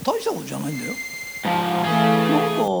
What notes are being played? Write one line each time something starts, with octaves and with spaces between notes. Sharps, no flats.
C7
G#2 F3
E3 A3 G#4 F5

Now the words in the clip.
大したことじゃないんだよ。なんか、